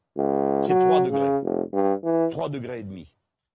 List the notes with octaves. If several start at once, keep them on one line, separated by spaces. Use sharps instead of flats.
C#2
F#3
C#3
F1
G2
E3